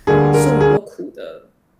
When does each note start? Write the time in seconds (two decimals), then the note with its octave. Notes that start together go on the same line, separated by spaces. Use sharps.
0.07 D2 D3 G3 A#3 G#4
0.34 A#4
0.61 G#4